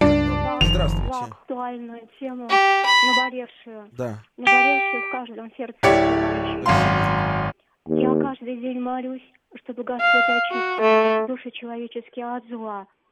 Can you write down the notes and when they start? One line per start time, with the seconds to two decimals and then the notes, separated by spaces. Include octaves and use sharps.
0.01 C#2 G2 G3 D4
0.61 F#1 D#3 F3 F7
2.49 G4
2.85 B5
4.47 G4
5.83 D1 E4 G4 C#5 D5 C#7
6.66 G#1 F#2 F5 C6
7.89 D#2
10.00 F5
10.51 F#4
10.81 A3